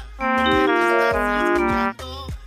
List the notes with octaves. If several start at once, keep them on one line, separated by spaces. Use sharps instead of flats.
A#3 C4
D#4 G4
A#3 F4
A#4 C#5 E5
G#3 B3
D4 F4
G3 A#3